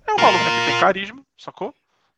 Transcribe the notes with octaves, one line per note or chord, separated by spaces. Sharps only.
F4 A#4